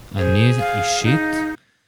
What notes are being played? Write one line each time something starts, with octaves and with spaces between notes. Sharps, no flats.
G#4 C5
F5
D#4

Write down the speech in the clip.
אני אישית.